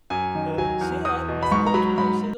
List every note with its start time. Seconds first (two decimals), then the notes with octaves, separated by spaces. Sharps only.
0.10 F#2 G#5
0.35 D#3
0.58 F#3 G#5
0.81 E2
1.05 E2 D#6
1.28 B2
1.43 B5
1.51 G#2 C#6
1.67 A#5
1.74 F#3 B5
1.98 G#2 B5